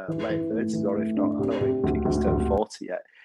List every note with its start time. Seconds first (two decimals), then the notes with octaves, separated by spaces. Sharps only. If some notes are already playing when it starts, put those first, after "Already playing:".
0.08 E3
0.29 E3
0.52 A3
0.73 E3
0.95 A3
1.17 D4
1.39 C3
1.61 C3
1.84 D2
2.05 D2
2.27 D2